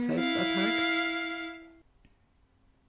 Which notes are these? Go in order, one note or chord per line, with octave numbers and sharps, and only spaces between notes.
E4 F5